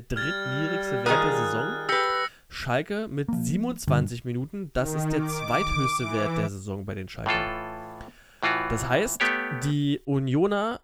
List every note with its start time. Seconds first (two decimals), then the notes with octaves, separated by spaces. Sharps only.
0.16 G3 F6 G#6 A6
1.06 D#3 F4 G#4 A#4 D#6 F#6
1.89 G4 B4 E6 A#6 C#7
3.28 F3 A#3
3.88 G2 D3
4.74 D#3
5.15 D6
5.98 E3
7.26 A2 E3 F4 A4
8.43 A2 E3 F4 F#4
9.20 A3 B3 G4 C#5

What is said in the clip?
drittniedrigste Wert der Saison. Schalke mit 27 Minuten, das ist der zweithöchste Wert der Saison bei den Schalkern. Das heißt, die Unioner